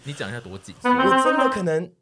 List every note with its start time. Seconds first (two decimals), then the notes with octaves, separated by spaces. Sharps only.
0.85 B3
0.98 C4
1.11 C4
1.25 D#4
1.38 C4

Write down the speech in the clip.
你讲一下多紧缩？我真的可能。